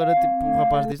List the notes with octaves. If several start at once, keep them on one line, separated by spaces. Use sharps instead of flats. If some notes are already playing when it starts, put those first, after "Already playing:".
Already playing: F5
C4
A3
C4 A4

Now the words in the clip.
era tipo. O rapaz diz,